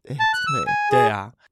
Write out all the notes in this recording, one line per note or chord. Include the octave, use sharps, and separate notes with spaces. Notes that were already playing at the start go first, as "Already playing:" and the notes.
A5
F#6
E6
G#5
G#4